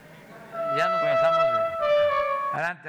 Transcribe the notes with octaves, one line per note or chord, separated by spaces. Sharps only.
E5
D5
C#5